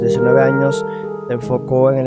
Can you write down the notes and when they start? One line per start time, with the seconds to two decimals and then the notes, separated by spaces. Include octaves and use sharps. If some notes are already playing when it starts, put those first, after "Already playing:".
Already playing: D#3 G3 A#3
0.15 A#4
0.41 A#4
0.66 A4
1.03 G#4
1.41 C3 D#3 G#3
1.78 E4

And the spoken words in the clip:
19 años se enfocó en el